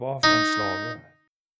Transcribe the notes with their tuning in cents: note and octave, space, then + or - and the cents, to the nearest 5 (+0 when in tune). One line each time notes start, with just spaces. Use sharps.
D#4 +0